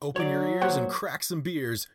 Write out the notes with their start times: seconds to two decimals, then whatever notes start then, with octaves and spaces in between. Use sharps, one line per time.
0.16 F#3 C#5 D5
0.61 A#2 C5 C#5 F#5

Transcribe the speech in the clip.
Open your ears and crack some beers.